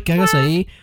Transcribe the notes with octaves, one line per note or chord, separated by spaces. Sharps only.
A4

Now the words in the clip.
que hagas ahí